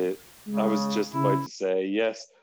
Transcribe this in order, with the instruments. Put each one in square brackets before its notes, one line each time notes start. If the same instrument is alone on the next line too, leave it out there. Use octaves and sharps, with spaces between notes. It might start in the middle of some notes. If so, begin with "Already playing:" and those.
[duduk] C#3 [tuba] G#3
[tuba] C#3 [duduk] E4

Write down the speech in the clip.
the- I was just about to say yes.